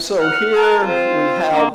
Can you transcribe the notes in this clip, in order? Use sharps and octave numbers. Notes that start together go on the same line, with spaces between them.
F#5 F6
A#4 A5
C4 F4 C5
D3 A#3